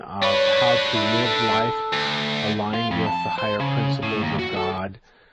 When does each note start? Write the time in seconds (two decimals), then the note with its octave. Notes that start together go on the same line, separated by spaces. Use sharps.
0.22 D4 B4 C#5
0.95 E4
1.24 A4
1.93 D2
2.74 F4
2.91 F2
3.06 A5
3.38 C5
3.60 C#3
4.03 A2
4.22 D#2
4.39 F#4
4.56 A4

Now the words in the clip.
of how to live life aligned with the higher principles of God.